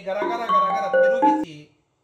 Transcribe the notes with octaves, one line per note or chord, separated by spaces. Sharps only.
F4
C#6
G5
C5
D#4